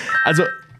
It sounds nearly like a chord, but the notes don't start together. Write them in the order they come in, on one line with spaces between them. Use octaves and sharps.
A6 E6 A#6 G6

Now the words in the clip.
Also